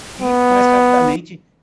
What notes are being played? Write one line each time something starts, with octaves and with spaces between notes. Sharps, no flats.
B3